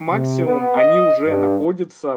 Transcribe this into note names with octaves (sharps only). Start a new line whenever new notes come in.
C3
B3
D#5
G2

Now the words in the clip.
максимум они уже находятся